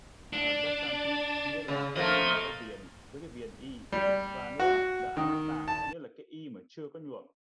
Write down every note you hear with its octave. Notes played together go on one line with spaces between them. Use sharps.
D4
C#3
F3 A3 A#3 D#5
G3
F#4
D#3
A5